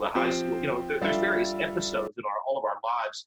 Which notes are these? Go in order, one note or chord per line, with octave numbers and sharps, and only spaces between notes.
F3 C4 G4 C5
G3 D4 F4 A4 E5